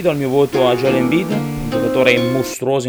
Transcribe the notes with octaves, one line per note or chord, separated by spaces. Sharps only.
F4 F#4 G#4 A#4
E3 A3 A#3 D4
D3 A#3
C4 D#4
F4 C#6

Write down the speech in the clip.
do il mio voto a Joel Embiid, un giocatore mostruoso